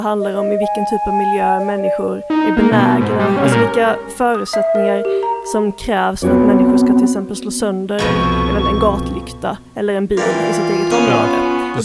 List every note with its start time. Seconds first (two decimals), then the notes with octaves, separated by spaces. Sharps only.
0.20 D#5
0.62 G#5
0.90 G#5
1.59 D5
2.30 D#4
2.57 A#3
2.72 B2
3.00 G#2
3.19 G3
3.37 C#4
3.52 A#4
4.35 D#6
4.53 E5
4.75 A#4
5.05 G4
5.23 A#5
6.22 B3 C4 F#4 C#5 D5
7.99 C2 F2 G#2 B2 F3 C#6
10.17 E3 G3 A#3 F4
10.91 B3 C#4 F5